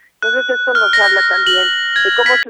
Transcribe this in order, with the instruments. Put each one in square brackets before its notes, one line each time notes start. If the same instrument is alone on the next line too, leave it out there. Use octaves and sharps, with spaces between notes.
[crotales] F#6
F6
A#6
F#7
G#6
B6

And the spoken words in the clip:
Entonces esto nos habla también de cómo se